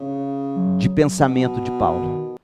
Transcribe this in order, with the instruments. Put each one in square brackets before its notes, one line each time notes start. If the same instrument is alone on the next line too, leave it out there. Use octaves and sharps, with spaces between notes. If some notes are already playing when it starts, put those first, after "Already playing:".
Already playing: [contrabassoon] C#3
[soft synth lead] F#3
[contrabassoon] B2
[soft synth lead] D#3